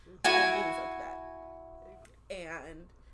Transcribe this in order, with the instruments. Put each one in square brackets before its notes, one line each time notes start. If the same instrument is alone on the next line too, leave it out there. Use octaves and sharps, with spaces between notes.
[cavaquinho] E4 F#4 G#5